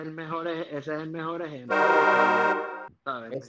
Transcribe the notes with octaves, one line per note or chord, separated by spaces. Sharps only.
G3 D#4 F#4 A#4 C5